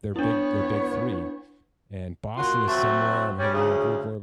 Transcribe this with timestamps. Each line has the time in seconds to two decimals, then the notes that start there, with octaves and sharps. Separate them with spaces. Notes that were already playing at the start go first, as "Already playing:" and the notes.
0.16 B3 D4 E4 C#5
2.37 A#3 F4 F#4
2.67 F#3 A3 C4 F#4
3.38 G3 C#4
3.53 D2 C#3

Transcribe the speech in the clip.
their big their big three, and Boston is somewhere. I'm there three, four,